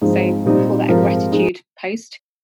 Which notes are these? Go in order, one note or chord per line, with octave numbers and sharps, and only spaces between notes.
G#2 F3 G#3 C4 D#4
A#2 G3 C4 D#4 G4
G#2 F3 C4 F4 A#4
F3 G#3 D#4